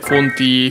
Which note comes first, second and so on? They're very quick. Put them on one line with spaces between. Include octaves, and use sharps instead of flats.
E6 C7 G6 A#6 C#7